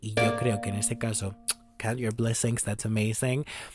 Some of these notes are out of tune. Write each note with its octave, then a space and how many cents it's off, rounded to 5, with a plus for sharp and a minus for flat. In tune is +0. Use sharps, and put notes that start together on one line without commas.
A#3 +0 D5 +0